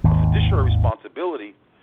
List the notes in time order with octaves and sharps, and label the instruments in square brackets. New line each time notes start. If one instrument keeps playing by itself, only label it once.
[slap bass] G#1 D#2